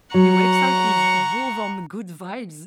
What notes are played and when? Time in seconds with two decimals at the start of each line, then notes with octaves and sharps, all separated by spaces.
0.14 F#3 F#5 A#5 C#6